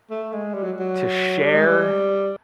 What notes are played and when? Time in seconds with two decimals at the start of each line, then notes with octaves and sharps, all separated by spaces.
0.10 A3
0.33 G#3
0.54 G3
0.63 F#3
0.79 F#3
1.42 G3
1.54 G#3
1.65 G3